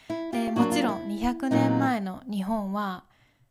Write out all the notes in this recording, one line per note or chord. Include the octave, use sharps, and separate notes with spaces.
E4
F4 G4
F#3 A#3 D4 E4 F#4
F4
E4
A#2 F#3 B3 D#4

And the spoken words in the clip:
でもちろん200年前の日本は